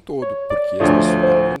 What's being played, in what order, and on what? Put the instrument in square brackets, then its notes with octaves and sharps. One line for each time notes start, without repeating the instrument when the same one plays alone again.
[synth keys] C#5
D5
[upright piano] D2 D3 F3 A3 [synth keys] C#5
[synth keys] C5